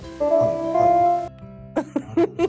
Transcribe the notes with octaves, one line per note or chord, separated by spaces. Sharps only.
D4
E4
F4